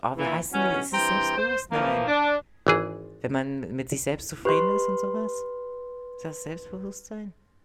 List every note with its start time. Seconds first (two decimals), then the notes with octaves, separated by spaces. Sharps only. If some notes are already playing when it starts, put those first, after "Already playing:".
0.17 A#2 E3
0.53 B2 E3 F#3 C#4
0.92 G2 E3 C4 G5 A#5 C6
1.37 C5
1.71 E3 F3 A#3
2.07 D4
2.67 G#1 E3 G#4
4.45 G4 B4 C5 D#5 C6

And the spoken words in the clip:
Oh, wie heißt denn die? Ist es selbstbewusst? Nein. Wenn man mit sich selbst zufrieden ist und sowas? Ist das Selbstbewusstsein?